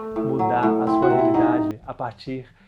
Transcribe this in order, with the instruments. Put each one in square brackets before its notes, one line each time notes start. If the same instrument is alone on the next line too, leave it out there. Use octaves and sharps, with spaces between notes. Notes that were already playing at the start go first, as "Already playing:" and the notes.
Already playing: [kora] A3
A2
F#3
A2
[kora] C4 [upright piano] E4
[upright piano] F#4
[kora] C3
[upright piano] E4
[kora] F#3 [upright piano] D#4